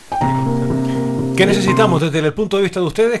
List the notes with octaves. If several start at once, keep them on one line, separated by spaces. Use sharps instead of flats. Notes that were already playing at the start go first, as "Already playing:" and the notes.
G5
C3 A#5
A#3
C3
A#3
C3
A#3
C3 C6